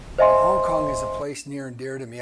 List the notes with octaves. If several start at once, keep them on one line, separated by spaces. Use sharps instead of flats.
C5 D#5 E5 G#5 C6